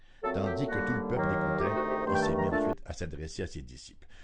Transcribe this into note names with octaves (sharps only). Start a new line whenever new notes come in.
A#2 F#3 A3 C4 A4
G4
D#2 D3 G3 A#3 F#4
D#2 D#3 F#3 A#3
D2 C3 D#3 A3 D#4 G4
F#4
G4
G2 D#3 A3 C5
G5
A5
A#5
A#2 A3 D4 A5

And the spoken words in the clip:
Tandis que tout le peuple écoutait, il s'est mis ensuite à s'adresser à ses disciples.